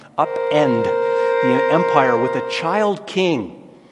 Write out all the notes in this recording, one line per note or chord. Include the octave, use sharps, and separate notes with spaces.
A#4 C5